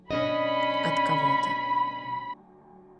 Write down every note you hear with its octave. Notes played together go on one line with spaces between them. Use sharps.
B2 C#4 D4 D#5 B5